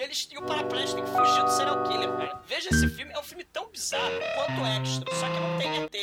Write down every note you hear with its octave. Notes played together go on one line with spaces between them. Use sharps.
G2 B2 F#4
F#5 D#6
D#2 G6
A#4 C#5
D#5 E5
C3
E3 C5
D#4 A#4